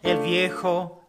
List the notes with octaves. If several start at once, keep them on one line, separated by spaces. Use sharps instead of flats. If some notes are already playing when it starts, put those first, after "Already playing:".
A3 D4 F4